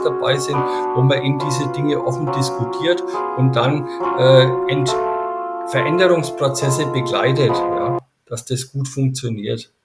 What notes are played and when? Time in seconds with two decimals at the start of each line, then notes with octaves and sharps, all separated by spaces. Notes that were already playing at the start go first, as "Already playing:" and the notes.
Already playing: G#3 C#4 F#4
0.53 B3 D4 F#4
1.39 C#4 F4 B4
2.27 F#3 C#4 F4
3.14 B3 F4 G#4
4.00 F#3 C#4 F4
4.88 A3 F4 A4
5.75 A3 F4 A4
6.61 G#3 B3 F4 A4
7.49 F3 G#3 B3